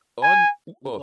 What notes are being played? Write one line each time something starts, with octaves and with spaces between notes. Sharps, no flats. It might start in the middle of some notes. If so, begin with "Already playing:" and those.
G#5